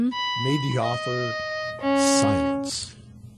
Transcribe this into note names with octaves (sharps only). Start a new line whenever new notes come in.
B5
D#5
C#4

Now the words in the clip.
Made the offer. Silence.